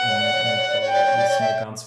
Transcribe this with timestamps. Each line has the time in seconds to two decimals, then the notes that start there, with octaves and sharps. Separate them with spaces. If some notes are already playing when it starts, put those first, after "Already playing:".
Already playing: F#5
0.09 C#5
0.20 D5
0.33 C#5
0.45 D5
0.57 C#5
0.68 D5
0.81 C#5
0.88 G5
0.93 D5
1.05 C#5
1.17 D5
1.29 C#5
1.41 E5